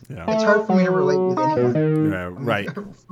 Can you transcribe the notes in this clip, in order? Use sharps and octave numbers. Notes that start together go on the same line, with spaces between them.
A3
F#3
D#4
B2
D#3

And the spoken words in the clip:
Yeah, It's hard for me to relate with anyone. uh, I mean, right.